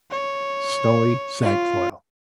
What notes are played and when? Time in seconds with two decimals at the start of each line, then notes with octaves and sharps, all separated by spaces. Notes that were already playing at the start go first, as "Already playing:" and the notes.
0.11 C#5
1.43 F4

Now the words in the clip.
snowy cinquefoil.